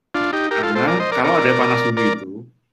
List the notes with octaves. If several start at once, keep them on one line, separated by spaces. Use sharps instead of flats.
D4 F4
D#4 G4
G4 A#4
F4 A4
A4 C5
A#4 D5
C5 D#5
A#4 D5
A#4 D5
A#4 D5